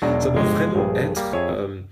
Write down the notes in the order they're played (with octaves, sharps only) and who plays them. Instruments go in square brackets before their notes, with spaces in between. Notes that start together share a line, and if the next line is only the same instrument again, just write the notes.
[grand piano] E1 D4 [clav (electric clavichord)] F#3 G#3 D#4
[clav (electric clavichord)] G1 G4 [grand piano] F3 G#3
[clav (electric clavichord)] A#1 G2 [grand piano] G3 G#4
[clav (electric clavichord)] G3 A#3
[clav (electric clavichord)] F2 G#4 E5 [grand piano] C#5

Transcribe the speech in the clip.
Ça doit vraiment être